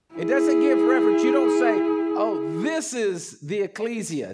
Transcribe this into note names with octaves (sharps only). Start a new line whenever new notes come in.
E4 G#4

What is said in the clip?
It doesn't give reference. You don't say, oh, this is the ecclesia.